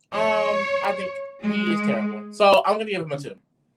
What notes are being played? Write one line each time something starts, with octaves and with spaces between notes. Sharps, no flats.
C#5
G#3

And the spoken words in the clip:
Um, I think he is terrible. So I'm gonna give him a two.